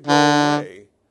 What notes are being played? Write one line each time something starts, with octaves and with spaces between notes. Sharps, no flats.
D3